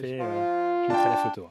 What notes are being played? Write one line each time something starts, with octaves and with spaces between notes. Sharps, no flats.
F3 F4
D4 G5 A5